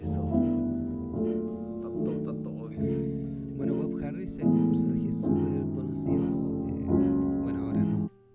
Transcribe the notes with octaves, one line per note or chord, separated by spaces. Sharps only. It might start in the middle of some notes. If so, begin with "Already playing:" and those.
Already playing: F1 D#2 D#3 F#3
D3 G3 B3 E4
A#2 F#3 A3 D4
G2 D#3 F#3 A3 D4
C#2 C#3 F3 A3
C#3 F3 A3 D4
A2 E3 G#3 B3 E4
F#2 D#3 G#3 C4 F4
F1 F2 C#3 F3
C#2 C#3 F#3 A#3 C#4
G#2 E3 G#3 C4